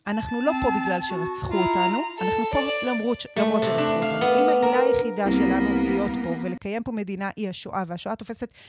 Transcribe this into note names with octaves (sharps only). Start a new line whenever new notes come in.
A5
C4
F#4
E4 F4 A#5
A4
D5
A3
C3
D4
F5
B3
A#4
C2 A#3 B3